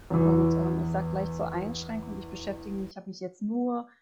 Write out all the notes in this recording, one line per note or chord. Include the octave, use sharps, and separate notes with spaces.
E2 E3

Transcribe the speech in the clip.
Und ähm, ich sage gleich zur Einschränkung, ich beschäftige mich, ich habe mich jetzt nur